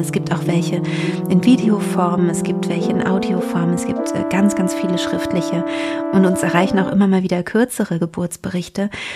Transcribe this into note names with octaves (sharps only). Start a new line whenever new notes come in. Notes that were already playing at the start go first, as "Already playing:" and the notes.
Already playing: D3 E3
D#3 F3
E3 F#3
F3 G3
A3 B3
A3 B3
A#3 C4
D4 E4
D4 E4
C4 D4